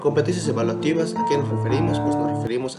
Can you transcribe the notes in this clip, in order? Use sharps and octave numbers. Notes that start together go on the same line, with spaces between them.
A2
A2
A3
F3
A3
A3
A3 A#5
A2
A2
D2
D3
D3
A2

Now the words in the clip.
competencias evaluativas, ¿a qué nos referimos? Pues nos referimos